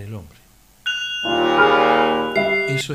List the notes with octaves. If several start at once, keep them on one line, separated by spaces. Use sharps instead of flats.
F#6 F7
D#2 A#2 G3 F4
G#4 B5 F6
G3 E5 C7